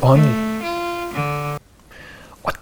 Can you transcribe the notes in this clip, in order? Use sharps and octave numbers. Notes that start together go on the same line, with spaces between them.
A3
F4
D3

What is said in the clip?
åndelige. Og